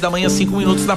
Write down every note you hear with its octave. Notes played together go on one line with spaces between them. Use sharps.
C3 G3 D4 A4
C3 G3 D4 A4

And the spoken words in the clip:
da manhã, 5 minutos na